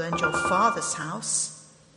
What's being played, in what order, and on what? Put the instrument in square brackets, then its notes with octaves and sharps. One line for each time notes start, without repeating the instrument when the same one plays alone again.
[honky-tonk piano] D6
F6
D6
D6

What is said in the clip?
and your father's house.